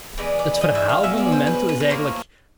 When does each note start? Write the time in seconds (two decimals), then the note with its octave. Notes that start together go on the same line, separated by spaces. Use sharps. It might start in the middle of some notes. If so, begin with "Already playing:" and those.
0.17 E3 G#3 B3 D5
0.39 D5
0.61 D#5
0.75 E5
0.89 F5
1.03 B2 G#3 B3 E5
1.18 D5
1.32 C5
1.47 B4
1.69 B4
1.80 B4
1.90 A2 F3 A#3 A#4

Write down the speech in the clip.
Het verhaal van Memento is eigenlijk...